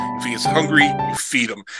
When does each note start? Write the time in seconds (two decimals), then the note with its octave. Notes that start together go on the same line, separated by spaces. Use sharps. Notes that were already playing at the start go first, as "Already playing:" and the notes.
Already playing: B2 G3 A5 B5
0.45 C#3 G3 G5
0.81 G5
0.99 A5